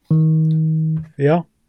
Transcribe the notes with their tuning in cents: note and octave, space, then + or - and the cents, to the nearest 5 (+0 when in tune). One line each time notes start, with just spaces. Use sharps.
D#3 +30